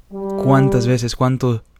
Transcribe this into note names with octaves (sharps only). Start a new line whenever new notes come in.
G3